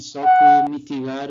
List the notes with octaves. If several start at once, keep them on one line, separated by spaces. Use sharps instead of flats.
F#5